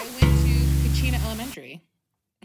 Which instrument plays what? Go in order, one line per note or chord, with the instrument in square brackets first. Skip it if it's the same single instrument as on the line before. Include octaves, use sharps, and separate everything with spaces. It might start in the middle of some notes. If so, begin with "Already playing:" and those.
[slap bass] C#2 E3